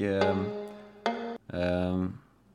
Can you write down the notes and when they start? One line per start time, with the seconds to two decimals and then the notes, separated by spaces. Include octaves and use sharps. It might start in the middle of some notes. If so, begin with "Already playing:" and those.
0.21 G#3
1.06 A#3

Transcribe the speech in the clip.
Ehm, ehm